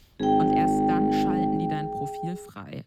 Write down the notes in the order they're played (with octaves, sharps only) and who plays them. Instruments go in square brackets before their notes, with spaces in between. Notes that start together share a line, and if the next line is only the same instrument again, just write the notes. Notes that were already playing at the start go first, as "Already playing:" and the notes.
[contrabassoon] G#1 [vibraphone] G#4 G5